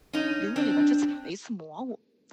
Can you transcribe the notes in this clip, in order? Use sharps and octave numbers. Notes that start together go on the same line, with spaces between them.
C#4 D#4
C4 D4